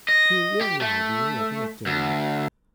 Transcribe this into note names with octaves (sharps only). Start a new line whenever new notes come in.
D#5
G4
A3
D2